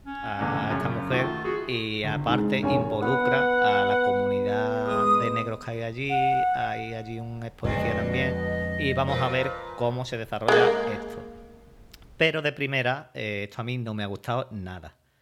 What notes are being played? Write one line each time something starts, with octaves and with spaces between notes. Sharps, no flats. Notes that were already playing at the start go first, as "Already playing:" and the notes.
C#4
E2 A2 D3
F#2 C#3
D#3 A3 F4 F#4
F#4 G#4
G1
G#2 G#3
E1 G2 C#5 G#5
B3 F#5
G#3 G#4 D#6
F#5
F2 B2 D3 G#3 C4 D4 F#4 D#5
A#2 F3 A#4 B4
G#3 A#3